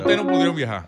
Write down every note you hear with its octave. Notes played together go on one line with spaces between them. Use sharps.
C#4 F4
F#4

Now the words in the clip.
Ustedes no pudieron viajar.